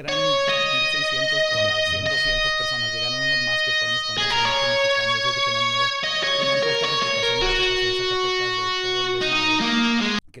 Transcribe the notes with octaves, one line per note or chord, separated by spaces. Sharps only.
C#5
D#5
D#5
G#4
A#4
C#5
D#5
C#5
C#5
A#4
C#5
C#5
A#4
F#4
D#4
A#3
G#3